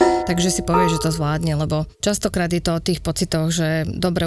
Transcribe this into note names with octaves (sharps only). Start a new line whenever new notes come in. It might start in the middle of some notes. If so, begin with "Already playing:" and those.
E4 F4 B4 C5 D#5 F#5
G#4 A4 B4 A#5 D#6